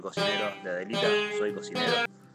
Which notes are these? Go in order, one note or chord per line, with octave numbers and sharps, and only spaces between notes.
G3
G3
G#3
B3
A#3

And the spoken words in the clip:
cocinero de Adelita. Soy cocinero,